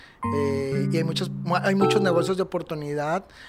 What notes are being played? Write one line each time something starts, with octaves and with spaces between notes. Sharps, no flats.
G2 A#3 A#5 C6
C#3 G3
C3 D#4 F#4 A4 G5 E6